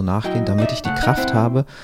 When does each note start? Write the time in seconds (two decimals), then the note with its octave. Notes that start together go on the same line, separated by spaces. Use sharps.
0.24 F#3 E4 D#5 G5
0.58 D#4 D5 E5
0.85 C#3 A3 F#5
1.03 D#4
1.17 C4 E4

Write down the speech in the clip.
nachgehen, damit ich die Kraft habe,